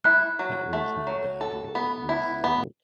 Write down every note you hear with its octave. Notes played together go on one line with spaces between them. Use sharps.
E4 F#6
F#3
A3
F#3
A4
B3
E4
B3